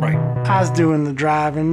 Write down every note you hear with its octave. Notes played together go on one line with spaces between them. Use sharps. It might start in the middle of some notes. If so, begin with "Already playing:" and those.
Already playing: D#3
B2
B2
B2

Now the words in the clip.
Right. I was doing the driving.